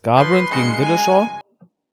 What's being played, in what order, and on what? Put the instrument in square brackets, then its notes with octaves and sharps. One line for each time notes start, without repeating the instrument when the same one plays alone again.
[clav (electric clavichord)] F3 [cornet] B4 [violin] C6
[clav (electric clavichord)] G2 C#3 F#4 [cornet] G#3 [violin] C6 C#7
[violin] G#5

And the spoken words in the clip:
Garbrandt gegen Dillashaw,